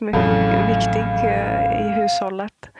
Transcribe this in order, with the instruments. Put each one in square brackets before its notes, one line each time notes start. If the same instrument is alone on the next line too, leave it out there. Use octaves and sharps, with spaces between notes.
[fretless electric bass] A1 F#3 [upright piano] F2 A2 C#3 [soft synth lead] F5